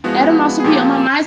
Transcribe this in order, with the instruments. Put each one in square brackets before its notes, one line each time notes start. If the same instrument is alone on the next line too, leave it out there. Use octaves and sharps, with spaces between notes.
[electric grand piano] F3 G#3 B3 E4 F#4
G#4
A#2 F3 A#3 G4